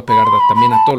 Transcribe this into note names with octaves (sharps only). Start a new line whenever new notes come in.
B5
C6
B5
B5
A5